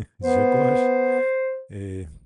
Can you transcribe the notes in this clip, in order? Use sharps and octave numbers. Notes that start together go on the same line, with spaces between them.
B3 C5